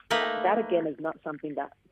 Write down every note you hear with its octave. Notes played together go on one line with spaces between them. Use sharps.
A3 A#3 D#4 B4